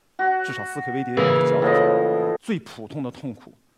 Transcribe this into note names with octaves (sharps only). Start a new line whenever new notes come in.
F#4
C#3 E3 A#3
A2 F3 D#5